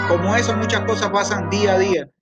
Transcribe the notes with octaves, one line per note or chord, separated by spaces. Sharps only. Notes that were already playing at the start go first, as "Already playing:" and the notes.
Already playing: G2 G3 A#3 C#5 D#5
C#5
C#5
G2 G3 A#3 B4
D#5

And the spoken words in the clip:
Como eso, muchas cosas pasan día a día.